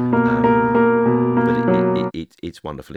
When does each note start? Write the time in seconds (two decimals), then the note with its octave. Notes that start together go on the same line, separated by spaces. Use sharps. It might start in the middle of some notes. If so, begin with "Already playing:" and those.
Already playing: B2
0.12 A#3 A#4
0.44 A#3 A#4
0.74 A#3 A#4
1.06 B2
1.37 A#3
1.68 F#3